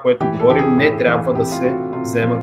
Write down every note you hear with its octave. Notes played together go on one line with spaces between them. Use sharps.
E3 G4
A4
E3 G4
G#4
A2
E3
C3 G4
F4
C3 F#4
C3 F4
F3 F4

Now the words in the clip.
което говорим, не трябва да се взема